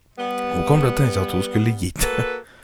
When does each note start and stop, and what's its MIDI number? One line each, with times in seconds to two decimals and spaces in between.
0.18 1.83 55
0.18 1.83 59
2.02 2.37 58
2.02 2.37 66
2.02 2.37 69
2.02 2.37 71